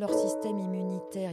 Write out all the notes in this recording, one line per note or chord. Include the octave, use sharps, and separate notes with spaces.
D#4 A4 B4 C#5 D#5